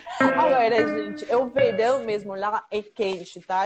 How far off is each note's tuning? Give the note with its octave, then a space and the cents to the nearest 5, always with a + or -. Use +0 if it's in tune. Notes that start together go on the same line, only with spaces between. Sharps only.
C4 +25
D4 +45
C#5 +15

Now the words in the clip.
É. Agora, gente, o verão mesmo lá é quente, tá?